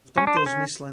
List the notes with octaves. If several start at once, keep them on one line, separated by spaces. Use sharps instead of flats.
C#4
D4
C5
C#4